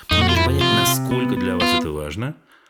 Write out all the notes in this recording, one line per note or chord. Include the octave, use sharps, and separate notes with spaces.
F2 D#4
F#4
F4
F3 E4
C3 F4
C3
B3
B3
B3 F4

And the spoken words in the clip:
Но он должен понять, насколько для вас это важно,